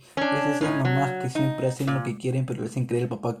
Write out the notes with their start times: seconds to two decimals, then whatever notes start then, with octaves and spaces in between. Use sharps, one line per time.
0.17 C#4 D4
0.61 A2 C#4 D#4
0.85 F#3
1.35 D#4
1.87 A#2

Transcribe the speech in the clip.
Es esas mamás que siempre hacen lo que quieren, pero le hacen creer al papá